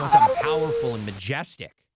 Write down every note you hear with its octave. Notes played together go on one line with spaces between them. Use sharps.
G#5
A5
C5
F5
A#4